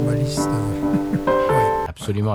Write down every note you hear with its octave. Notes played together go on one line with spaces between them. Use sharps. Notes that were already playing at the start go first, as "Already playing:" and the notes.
Already playing: D3 G3
G2
G2
G3 C5
A4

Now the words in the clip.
ma liste. ouais. Absolument,